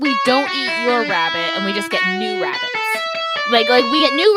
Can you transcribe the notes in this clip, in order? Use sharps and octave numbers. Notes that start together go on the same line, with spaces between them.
C#5
G4
F#4
E4
D4
E4
F#4
B4
A4
E5
E5
D5
D5
C#5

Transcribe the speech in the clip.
we don't eat your rabbit and we just get new rabbits? Like like we get new